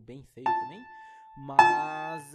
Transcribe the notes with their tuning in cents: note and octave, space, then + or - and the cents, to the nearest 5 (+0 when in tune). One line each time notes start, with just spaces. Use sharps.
A5 -5
A5 -30